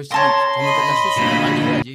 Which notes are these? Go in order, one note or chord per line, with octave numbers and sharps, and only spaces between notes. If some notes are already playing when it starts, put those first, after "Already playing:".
C#5 A5 A#5 C6
D#5 B5
D2 A#2